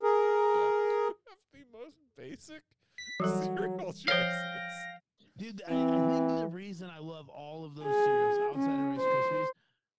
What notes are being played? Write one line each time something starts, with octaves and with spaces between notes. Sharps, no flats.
G#4 A#4
B6
E3 F#3 G3 A4
F3 C5 C#5 F5 G5 A#6
E3 C4
G#4
C#4
C5